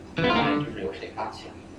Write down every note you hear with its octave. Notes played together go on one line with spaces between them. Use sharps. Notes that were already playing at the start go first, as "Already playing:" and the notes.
E3
B3
F4
A#3
D3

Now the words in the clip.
原来就是由谁发起？